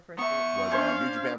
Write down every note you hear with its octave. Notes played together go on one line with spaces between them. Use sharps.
B3 E5 C#6
C#4 D4 C5 F5 C6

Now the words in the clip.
first date. was uh, New Japan